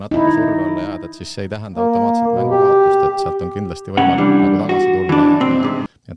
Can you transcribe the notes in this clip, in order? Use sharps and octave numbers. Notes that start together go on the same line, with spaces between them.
D#4 E4
A#3
B2
G4
C2 C#4 F#5
E3 G3 D4
F#4
E3 D4
B2 C4
G#2 C3